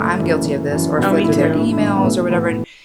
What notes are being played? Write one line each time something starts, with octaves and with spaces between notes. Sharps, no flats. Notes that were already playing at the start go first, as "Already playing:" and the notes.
Already playing: F#1 A3
F#2 E3
F#1
F#2 E3
B1 B3
D4
E4
A2 E3 E4
D4
B1 D4
E4
A2 E3 D4
B3
B1 A3
A2 E3 B3